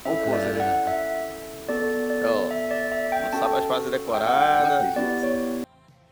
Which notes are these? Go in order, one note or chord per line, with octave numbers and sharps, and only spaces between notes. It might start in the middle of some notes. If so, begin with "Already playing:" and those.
C#4 E4 A4 E5
D5
F#5
E5
B3 F#4 A4 D5
D5
E5
D5
E5
G5
C#4 F#4 A4 A5
G5
F#5
G5
F#5
B3 E4 G4 D5
C#5